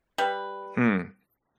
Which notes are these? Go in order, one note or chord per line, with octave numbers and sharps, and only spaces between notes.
G3 B4